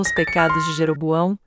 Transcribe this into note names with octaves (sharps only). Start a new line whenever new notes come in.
A#6
A6
C#7
F6
C6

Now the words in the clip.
os pecados de Jeroboão,